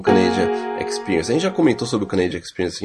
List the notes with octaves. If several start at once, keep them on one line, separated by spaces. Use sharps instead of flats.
A#3 F#4 G#4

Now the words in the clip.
Canadian Experience. A gente já comentou sobre o Canadian Experience